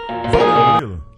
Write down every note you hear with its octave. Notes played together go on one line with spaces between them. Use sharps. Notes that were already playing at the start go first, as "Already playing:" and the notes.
Already playing: A#4
A#2
A#2
A#4
A#2 G#4
A#2